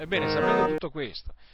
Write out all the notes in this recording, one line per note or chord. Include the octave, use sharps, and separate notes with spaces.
G#2 D#3
F#3 B3 D#4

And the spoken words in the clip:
Ebbene, sapendo tutto questo,